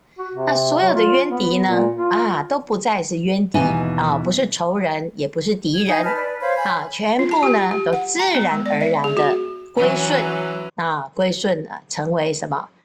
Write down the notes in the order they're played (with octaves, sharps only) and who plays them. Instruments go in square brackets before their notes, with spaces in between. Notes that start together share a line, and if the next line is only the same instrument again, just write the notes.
[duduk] F#4
C3
F#3
F4
B3
A#2
F4
[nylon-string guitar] D#2 B2 E3 G4 G#5
[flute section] G#6
D#4 G#5 G#6
B4 A5 F6
B4 D5
C5 C#5 F5 B5
G#5 B5
[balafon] F4
A5
G4
G4
F#5
A#5
B3
G#3
D5
E5
G#4
F#4
[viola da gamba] E3 F#3 C#4